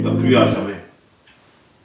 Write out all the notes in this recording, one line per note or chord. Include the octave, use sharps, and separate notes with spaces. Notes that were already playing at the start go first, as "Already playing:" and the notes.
Already playing: A2 E3 A3 C4
F4
E4
D#4
E4